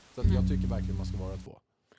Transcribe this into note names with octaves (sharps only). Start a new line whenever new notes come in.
A#1 F#2